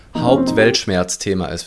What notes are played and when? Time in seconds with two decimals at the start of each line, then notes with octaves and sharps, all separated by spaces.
0.15 F2 C3 F3 A#3 D#4
0.26 C#4
0.37 C4
0.47 D#4
0.58 C3 G4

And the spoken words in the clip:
Hauptweltschmerzthema ist.